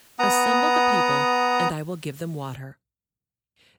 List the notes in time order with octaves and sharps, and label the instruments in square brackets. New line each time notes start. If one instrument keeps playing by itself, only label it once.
[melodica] B3 F#5 A#5 D#6